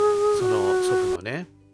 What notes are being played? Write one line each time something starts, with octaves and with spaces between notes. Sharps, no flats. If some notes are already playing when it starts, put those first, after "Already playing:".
Already playing: G#4
F#4